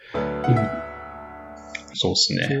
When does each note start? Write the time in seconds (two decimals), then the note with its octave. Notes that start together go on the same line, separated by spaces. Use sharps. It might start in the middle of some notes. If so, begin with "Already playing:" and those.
0.14 D2 D3 F#3 A3 B4
0.44 F#5
0.56 E5